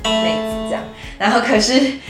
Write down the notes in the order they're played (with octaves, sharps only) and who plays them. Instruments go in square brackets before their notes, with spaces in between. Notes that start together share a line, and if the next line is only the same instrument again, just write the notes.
[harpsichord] A3 B5